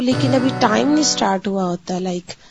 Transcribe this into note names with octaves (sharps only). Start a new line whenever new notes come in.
B2 D3
F#3
B3
B3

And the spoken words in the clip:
لیکن ابھی ٹائم نہیں اسٹارٹ ہوا ہوتا لائک